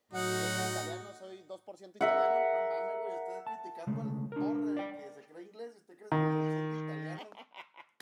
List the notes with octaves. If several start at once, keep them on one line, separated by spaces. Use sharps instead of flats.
A2 F#3 D#4 F#4 F#5
A#4 E5 F#5
A5
C#3 G#3 A3
D4 A#4
D5 G5
D#3